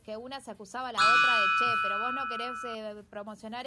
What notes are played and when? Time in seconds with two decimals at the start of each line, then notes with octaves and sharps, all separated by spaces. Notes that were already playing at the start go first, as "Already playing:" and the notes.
0.98 D6 E6 F#6 G#6 D#7 F#7